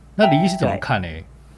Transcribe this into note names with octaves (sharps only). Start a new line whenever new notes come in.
E5 G5 G#5 A#5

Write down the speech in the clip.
那李医师怎么看呢？